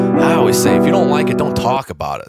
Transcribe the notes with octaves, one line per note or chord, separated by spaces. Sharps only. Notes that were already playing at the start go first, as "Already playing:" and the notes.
Already playing: B2 G3 B3 E4
G3 B3 E4
B2
G3 B3 E4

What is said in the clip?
I always say, if you don't like it, don't talk about it.